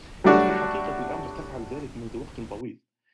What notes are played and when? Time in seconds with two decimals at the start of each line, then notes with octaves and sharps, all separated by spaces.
0.24 F#3 G3 A3 D4 F#4